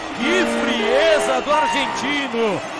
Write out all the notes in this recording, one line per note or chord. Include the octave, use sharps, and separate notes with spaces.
A#3 D4
E4 G#4
C2 A#5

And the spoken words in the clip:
Que frieza do argentino!